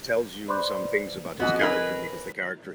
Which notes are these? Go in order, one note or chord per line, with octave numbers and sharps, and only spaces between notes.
B4 C5 D5
F2 B3 F#4 D#5 G#5
G#4 A#4 B4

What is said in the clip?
tells you some things about his character because the character